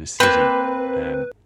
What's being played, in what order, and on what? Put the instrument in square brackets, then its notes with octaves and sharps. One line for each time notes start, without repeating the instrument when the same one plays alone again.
[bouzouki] A#3 C4 [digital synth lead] B4 [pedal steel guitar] B5